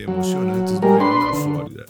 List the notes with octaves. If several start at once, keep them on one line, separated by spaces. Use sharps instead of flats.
F#3
G3 G#3 A#4
D4 B4 C6
D3